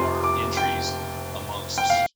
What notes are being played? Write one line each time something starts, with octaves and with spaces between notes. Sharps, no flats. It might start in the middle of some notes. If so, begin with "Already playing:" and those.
Already playing: F1 F2 C3 C6
D6
G5
G5
F5